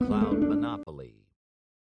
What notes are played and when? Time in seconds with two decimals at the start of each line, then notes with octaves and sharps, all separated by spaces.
0.01 B3
0.11 G#3
0.21 A3
0.31 D4
0.42 D4